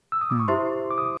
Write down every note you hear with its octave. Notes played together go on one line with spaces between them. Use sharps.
E6
D#6
D6
C#6
E4 G4 C5 E5 C6
D6
D#6